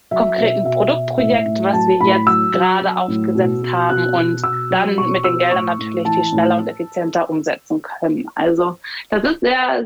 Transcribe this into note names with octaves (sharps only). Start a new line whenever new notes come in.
F#3 E5
B2 E5
B2 E5
B2
A2 E5
A2
F#3 A5
A2 B5
F#3 E6
F#3
F#3
A2
B2
B2
B2 F#6
B2
B2 E6
F#3
B2 C#6
B2 E6
A2 C#6
A2
E3 A5
A2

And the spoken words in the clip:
konkreten Produktprojekt, was wir jetzt gerade aufgesetzt haben und dann mit den Geldern natürlich viel schneller und effizienter umsetzen können. Also das ist sehr,